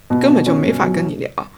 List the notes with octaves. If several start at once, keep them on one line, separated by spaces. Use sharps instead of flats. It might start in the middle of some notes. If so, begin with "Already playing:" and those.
B2
B2
C#4
B2
F#3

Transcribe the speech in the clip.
根本就没法跟你聊，